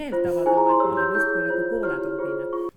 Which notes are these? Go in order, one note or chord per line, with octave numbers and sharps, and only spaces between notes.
F4 C5
E4 G#4 C5 G#5
A#5
C6
G4 C#5 E6
G6
E4 G#4 C#5 G6
F4 C5
E4 G4 C#5 F6
F4 G#4 C5
F4 C#6